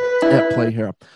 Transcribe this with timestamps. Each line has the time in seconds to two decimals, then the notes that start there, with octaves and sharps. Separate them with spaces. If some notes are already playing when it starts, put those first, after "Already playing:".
Already playing: B4
0.22 E4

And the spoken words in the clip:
at play here.